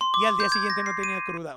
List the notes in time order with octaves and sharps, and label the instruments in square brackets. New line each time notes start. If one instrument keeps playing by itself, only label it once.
[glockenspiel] C6
D6
G6
G#6
A#6
C7
D#7